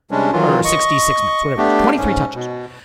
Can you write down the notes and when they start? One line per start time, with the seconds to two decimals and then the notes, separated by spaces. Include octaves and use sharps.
0.11 C3 G3 G#3 C#4 D4
0.32 D#3 E3 F#3 F4
0.65 D#5 C#6
1.57 A3 B3 D4 G4
1.97 G#2 C#4
2.34 B2